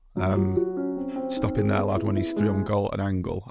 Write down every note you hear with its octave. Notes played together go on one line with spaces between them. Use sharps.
F#3
F#4
F#4
C#4
C4
C4
D#4
G#4
B3
E4
E4
G#3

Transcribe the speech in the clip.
Um, stopping their lad when he's three on goal at an angle.